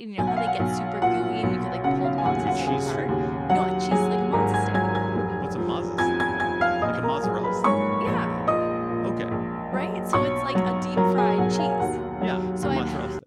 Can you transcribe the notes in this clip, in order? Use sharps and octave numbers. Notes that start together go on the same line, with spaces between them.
B1 G#5
F#5
F5
F#5
B1
A#2 F#5
B1
C#3 F#5
F5
G#5
D#2 F#5
F#5
C#3 G#4 G#5
D#2
F#3 F#5
F#3 G#4 G#5
G#1 A#4 A#5
G#5 G#6
F#3 G#5 G#6
G#5 G#6
F1
F3
F2 G#5 G#6
G#5 G#6
F3 G#5 G#6
F5 F6
A#1 D#5 D#6
A#4 A#5
F#3 G#4 G#5
B4 B5
G#2 C#5 C#6
A#1
A#2 D#5 D#6
A#2
A#1
F#3
B1 C#5 C#6
F#3
F#3 A#4 A#5
G#4 G#5
B1 F#5
F5
G#5
D#2 F#5
F#3
D#2